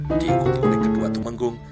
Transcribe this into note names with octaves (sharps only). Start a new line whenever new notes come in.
E3 D#4
C3 F4
C3 F#4
A2 G#4
A2
A2